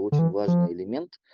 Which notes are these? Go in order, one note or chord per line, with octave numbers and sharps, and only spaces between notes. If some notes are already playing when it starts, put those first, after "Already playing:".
D3
E3
F3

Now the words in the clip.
очень важный элемент,